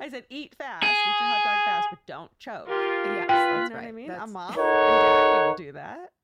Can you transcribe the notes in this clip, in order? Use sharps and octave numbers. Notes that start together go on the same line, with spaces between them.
G#4
F4 G4 A#4
F4 B4 G5 F#6 B6
D#4 A4 A#4 C#5 F#5